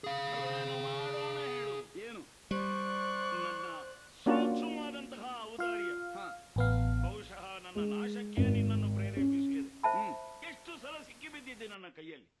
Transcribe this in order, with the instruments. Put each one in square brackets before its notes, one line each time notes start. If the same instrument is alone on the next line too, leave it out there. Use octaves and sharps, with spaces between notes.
[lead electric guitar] G#4 F5
[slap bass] G3 [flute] C5 [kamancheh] D5 F#6 [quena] C#6
[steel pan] A#3 C#4 D4 F4 F#4 D5
[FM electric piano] F4 F5
A1 B3 F5
[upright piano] G#3
G#1
C#4
[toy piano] C5 E5 A5 B5